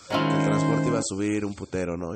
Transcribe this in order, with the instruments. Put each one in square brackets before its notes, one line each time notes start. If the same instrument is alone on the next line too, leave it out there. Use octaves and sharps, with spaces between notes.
[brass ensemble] D#3 C5 [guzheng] F#3 C#4 E4 [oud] G#3 F4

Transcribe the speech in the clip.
Que el transporte iba a subir un putero, ¿no?